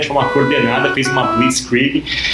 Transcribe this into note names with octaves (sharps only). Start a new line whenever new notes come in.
B4
F#4
F#4
E4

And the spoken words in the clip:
de forma coordenada, fez uma Blitzkrieg.